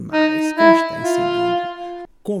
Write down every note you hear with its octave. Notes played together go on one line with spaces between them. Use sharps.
D#4
E4
F4